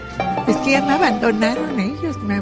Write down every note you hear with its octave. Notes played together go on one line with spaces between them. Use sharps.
F#3 G5
A5
C4 D#4
A5
G3 G5
G5
B3 D#4
F#5
D#3
D#5
F#3 A3 D#4 B4
A4